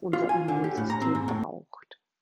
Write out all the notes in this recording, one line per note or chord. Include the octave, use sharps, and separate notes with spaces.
F4
G#5
D3
G4
A2
A#5
C4
G#2
A2